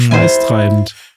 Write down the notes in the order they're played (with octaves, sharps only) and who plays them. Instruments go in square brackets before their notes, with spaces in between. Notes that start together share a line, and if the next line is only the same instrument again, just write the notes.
[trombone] E4 [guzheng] C5 G#5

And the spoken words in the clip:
schweißtreibend.